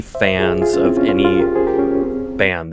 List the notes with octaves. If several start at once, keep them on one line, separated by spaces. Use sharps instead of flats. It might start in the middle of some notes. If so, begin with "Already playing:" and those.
C5 E5
F4 G#4
F4 G#4
C#4 F4
C4 E4
C#4 F4
C#4 F4
F4 G#4
G4 A#4
G#4 C5
G4 A#4
C#4
C#4
C4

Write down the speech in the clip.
fans of any band